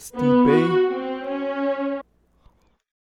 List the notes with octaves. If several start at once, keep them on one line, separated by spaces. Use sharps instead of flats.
B3
F#4
C4
C#4